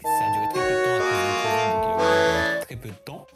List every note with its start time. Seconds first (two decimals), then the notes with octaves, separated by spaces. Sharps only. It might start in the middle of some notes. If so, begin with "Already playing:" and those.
0.04 D#3 A5
0.53 F#4 C#5
0.99 G#3 A#3 F4 G#4
1.44 A3
1.98 E3 C#4 G#4 B4
2.33 D5